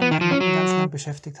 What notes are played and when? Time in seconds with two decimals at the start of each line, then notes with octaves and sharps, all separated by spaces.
0.02 B3
0.11 D#3
0.21 F3
0.31 C#4
0.41 F#3